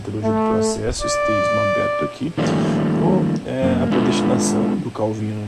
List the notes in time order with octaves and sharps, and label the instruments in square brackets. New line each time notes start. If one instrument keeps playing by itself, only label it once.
[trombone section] A3
[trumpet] D5
[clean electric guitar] D#3 F3 G3 A3 A#3 C#4
F#2 A#3
G#3 B3 D4 E4 F4 A4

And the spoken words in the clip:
teologia do processo, esse teísmo aberto aqui, com é, a predestinação do Calvino,